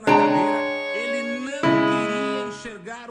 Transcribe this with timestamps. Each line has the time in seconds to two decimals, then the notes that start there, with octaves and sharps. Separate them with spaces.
0.07 G#3 D4 C#5 G5 A#5
1.63 C#3 G#3 E4